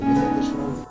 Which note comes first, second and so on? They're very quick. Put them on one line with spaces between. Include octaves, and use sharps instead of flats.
C#4 G#3 D3 B3 D#4